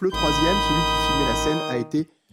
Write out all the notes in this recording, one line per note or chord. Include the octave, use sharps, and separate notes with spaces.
A1 D#3 B5 D#6 G6